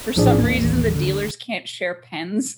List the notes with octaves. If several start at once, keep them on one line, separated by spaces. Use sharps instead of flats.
A#1 A2 F3 D4 G#4 D5
D#2 A#3
A1 D#2
D3